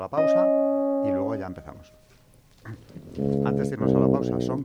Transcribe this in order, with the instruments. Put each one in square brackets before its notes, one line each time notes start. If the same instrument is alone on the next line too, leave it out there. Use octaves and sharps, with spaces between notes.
[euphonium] C#4 [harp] D#5
[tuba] C#2
C2
B1